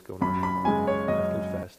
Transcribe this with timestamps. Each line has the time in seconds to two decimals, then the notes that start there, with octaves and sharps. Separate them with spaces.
0.21 F#2 B5
0.43 B5
0.65 C#3 G#3 G#5
0.87 C#5
1.08 F#2 D#5